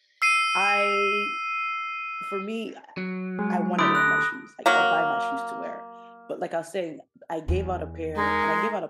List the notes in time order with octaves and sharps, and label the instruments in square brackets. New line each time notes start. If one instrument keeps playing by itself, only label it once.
[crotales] E6 C7 D#7
[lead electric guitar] F#3
[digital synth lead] G#3
[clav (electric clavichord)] D3 A3 G4 [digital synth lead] E4 [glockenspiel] B5 D#6 D7
[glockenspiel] F#6 [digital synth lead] A#6
[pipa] F#3 A#3
[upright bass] E2
[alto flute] G#3 [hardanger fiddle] D#4 A#4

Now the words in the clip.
I, for me, I want to wear my shoes. Like I buy my shoes to wear. But like I was saying, I gave out a pair, and I gave out a